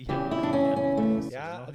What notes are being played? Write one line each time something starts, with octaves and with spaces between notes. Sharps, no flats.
E2 C#3 E3 G4
E4
D4
C#4
C#4
A3